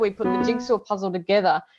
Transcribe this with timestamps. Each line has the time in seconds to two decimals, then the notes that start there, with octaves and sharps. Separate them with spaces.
0.24 F#3 B3
0.40 B3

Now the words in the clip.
We put the jigsaw puzzle together